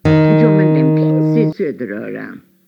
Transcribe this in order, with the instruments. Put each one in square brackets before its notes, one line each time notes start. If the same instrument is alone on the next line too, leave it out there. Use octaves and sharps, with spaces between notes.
[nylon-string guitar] D#3